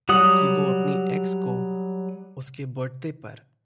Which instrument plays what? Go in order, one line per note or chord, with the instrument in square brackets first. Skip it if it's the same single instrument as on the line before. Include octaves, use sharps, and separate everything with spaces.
[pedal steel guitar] F#3 G3 F#5 D#6